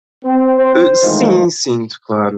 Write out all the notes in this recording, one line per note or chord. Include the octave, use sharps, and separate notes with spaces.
C4
C5
D#3 E3 G#3 A3 D#4 F4